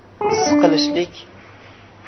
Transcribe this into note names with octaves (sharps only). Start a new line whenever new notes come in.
G#4
A4
F#5
D4